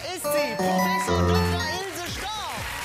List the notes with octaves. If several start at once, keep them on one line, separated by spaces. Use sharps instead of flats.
D4
A5
F#3
B5
F2
A5
A#5